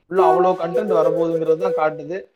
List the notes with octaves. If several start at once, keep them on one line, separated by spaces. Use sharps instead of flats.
F#4
B4
A4
B4
C5
B4
B4
B4
B4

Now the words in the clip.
உள்ள அவ்வளோ கண்டென்ட் வரப்போகுதுங்கிறது தான் காட்டுது.